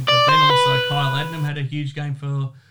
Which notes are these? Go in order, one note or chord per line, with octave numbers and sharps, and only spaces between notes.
D5
C5
B4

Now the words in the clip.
But then also Kyle Adnam had a huge game for